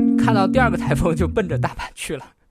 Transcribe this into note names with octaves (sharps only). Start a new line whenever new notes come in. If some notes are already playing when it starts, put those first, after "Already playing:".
Already playing: A#3 C#4
B2
D2
C#3
E2
B2